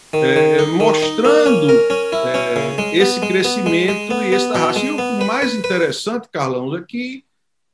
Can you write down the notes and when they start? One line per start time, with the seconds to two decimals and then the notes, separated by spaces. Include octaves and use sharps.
0.13 D#3
0.36 D#3
0.59 D#4
0.80 D#3
1.02 D#4
1.25 A#3
1.46 C#4
1.69 A#4
1.90 C#4
2.12 E4
2.34 C#4
2.56 C#3
2.78 G#3
3.00 B3
3.22 G#3
3.44 B3
3.66 G#3
3.88 G#3
4.11 B3
4.32 B3
4.55 B2
4.76 G#3
4.98 B3
5.21 B4
5.42 B4
5.64 B4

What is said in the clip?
é, é, mostrando é, esse crescimento e esta raça. E o mais interessante, Carlão, é que